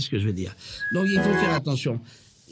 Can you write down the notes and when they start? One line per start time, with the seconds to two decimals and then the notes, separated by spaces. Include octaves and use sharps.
0.79 G#6
1.16 E2 G3 B3 F#4 G#4 B4 C6